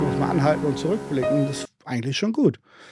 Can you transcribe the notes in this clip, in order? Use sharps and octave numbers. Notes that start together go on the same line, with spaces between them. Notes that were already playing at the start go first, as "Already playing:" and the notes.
Already playing: C#2 C#3 F#3
D#5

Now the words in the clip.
Du musst mal anhalten und zurückblicken. Das ist eigentlich schon gut.